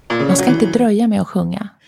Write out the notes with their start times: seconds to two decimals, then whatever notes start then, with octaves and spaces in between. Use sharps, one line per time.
0.10 A#2
0.19 C#3
0.29 C#4
0.39 F#3
0.48 E3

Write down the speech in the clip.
Man ska inte dröja med att sjunga.